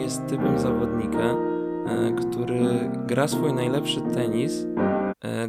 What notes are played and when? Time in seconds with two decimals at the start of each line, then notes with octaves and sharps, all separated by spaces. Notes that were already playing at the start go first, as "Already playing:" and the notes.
Already playing: C3 D#3 C4
0.38 D#2 D#3 G3 A#3 G4
1.12 F3 D#4 A#4 D#5
1.85 C2 A#2 F3
2.58 C3 G3 A#3
3.31 C3 D#3 A#3 F4 A#4
4.04 F3 A#3 D#4
4.77 G2 G3 C4 G4 D#5